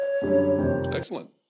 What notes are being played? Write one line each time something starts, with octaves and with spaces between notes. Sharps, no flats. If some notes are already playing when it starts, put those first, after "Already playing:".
Already playing: C#5
F#2 D3 G3
F2 C3 D#3 G3 C5